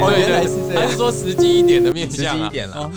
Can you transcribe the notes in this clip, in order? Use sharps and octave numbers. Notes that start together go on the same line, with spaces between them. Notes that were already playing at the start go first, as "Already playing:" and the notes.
Already playing: C#3 G#3 F#4
F4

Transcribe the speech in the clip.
哦，原来是这样，她是说实际一点的面向，实际一点了。